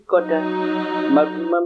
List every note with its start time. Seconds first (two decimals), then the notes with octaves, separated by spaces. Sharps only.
0.15 F#3 D#4